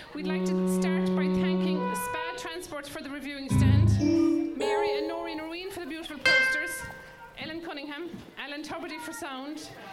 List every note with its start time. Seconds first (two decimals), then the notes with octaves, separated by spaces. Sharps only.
0.17 F#3
1.76 B4
3.49 G#1 D#2 G#2 C3 G3 B5
3.87 G2
4.00 D4 E4
4.60 G#4 A4 C5 C#5 G#5 A5
6.26 C5